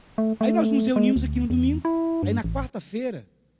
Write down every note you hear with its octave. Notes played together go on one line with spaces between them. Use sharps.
A3
A3
G#3
D2
E2
E4
G2
A1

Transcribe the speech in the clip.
Aí nós nos reunimos aqui no domingo, aí na quarta-feira,